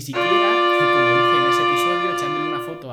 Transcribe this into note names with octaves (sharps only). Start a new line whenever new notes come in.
F4 D5